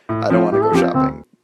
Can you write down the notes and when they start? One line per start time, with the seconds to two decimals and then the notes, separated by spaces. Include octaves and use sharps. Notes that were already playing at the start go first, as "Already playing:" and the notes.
0.09 A2
0.30 F3 C4 F4
0.52 A2 G4
0.63 A4
0.72 F3 C4 F4 G4
0.94 D2 C4